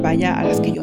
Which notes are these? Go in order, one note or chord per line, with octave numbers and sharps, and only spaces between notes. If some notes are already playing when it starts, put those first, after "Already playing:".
Already playing: G#2 E3 A3 C4
A2 E3 G#3 B3 D4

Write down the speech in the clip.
vaya a las que yo